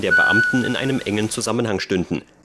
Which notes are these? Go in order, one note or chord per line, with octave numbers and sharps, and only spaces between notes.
F#6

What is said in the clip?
der Beamten in einem engen Zusammenhang stünden.